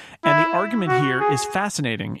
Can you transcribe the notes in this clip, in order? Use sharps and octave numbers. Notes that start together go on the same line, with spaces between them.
E4
F#4
G#4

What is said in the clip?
And the argument here is fascinating.